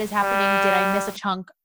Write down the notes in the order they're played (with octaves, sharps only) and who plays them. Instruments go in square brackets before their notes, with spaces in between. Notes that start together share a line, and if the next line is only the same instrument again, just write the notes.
[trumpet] G3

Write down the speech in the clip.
is happening? Did I miss a chunk?